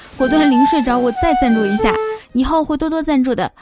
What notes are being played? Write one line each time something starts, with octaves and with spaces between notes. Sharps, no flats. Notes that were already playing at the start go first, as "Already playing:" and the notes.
F#2 E3 A3 G5
A5
C2 C3 F#3 A3 G5
F#5
F#2 D#3 G3 G5
A4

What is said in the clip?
果断临睡着，我再赞助一下，以后会多多赞助的。